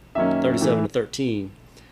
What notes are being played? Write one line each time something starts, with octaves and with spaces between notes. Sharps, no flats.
F#2 D#3 F#3 A#3 C#4 E5
A2 E3 A3